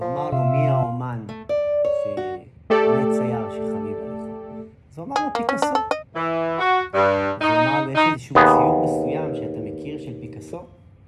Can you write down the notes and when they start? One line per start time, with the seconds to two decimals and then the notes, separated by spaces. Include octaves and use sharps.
0.01 F3
0.32 C3 F4 E5
1.29 A3
1.49 D5
1.85 C#5
2.17 F#4
2.70 A3 G4 A4 D5
5.16 G#4
5.35 A#3
5.49 C#4
5.62 D4
5.75 A4
5.91 D#5
6.15 E3
6.59 F#4
6.94 G2
7.41 D#4
7.95 D#4
8.35 D#2 B3 G#4